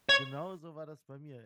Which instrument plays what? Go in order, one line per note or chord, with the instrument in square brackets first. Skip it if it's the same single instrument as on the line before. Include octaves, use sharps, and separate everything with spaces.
[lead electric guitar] C#5